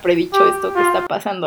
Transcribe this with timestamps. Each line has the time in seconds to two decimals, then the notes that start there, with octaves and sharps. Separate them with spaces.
0.33 G4
0.76 F4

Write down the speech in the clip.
predicho esto que está pasando,